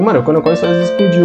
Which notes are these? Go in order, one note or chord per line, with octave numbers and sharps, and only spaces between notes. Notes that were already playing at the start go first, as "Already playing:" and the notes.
Already playing: F5
A#3
A#3
F4 D5
A3 C5
A3 C5
A4 C5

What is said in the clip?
mano, quando eu comecei a explodir